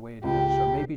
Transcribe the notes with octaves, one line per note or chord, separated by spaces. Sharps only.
C#2 G4